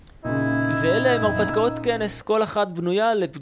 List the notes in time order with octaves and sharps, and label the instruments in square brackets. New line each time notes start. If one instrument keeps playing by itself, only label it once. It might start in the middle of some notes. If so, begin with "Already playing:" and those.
[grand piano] A#2 C#3 [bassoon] D#4 [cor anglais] E4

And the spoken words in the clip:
ואלה הם הרפתקאות כנס, כל אחת בנויה